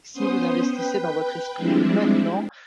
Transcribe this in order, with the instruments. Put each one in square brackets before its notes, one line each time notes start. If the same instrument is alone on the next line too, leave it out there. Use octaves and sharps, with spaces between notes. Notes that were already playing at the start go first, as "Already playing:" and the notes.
[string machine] B3 C#4 C5 C6 D#6
B4 G5
F3 G3 G#3 C4 D4 E4